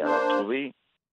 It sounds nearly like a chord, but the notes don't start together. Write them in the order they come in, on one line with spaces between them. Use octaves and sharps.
D4 C5 A#3